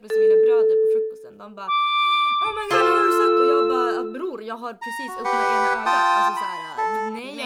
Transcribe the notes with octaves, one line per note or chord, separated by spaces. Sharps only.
A4
D6
F4 A4 C5 E6
A#5
F#4
G4 B4 F#5
F4 G5 A5 D#6
B5
A4